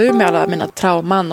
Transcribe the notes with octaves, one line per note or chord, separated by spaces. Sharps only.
G4